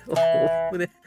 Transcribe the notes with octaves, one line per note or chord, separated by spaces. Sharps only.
E3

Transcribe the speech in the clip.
おおむね